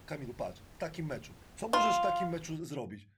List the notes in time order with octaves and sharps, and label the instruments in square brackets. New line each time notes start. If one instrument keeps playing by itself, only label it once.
[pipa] F4